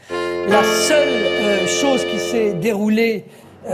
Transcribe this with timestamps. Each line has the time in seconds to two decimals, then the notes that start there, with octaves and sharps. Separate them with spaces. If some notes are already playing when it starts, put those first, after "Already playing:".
0.10 F2 F4
0.51 A3 C#4 G#4 D5 D#5